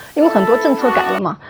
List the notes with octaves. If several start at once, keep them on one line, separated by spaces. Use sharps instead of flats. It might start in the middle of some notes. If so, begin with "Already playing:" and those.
E4 A4 E5
B3 D4 F#4 D5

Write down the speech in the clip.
因为很多政策改了嘛。